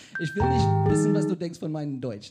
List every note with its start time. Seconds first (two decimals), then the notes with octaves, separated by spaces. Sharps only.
0.15 G6
0.40 E2 B2 A#3 G4 G5 A#5
0.59 G#2 D#3
0.86 F3 G3 D#4 G#4